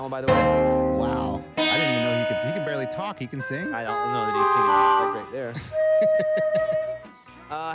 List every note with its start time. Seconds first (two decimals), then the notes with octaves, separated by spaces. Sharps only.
0.28 D#2 C4
1.57 B3 D#4
3.39 C5
3.88 G#4
4.35 G4 C6 D#6
4.67 D4 B5
5.72 D#5